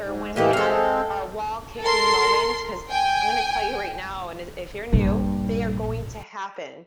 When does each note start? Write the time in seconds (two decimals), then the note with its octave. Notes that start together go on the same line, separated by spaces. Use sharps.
0.03 G#2
0.36 A2 E3 G#3 A#3 G4 A4
0.53 G#3 C4 A4 F5
1.80 A4 A#4 C6
2.90 G5 G#5
4.93 A#1 G2 A#2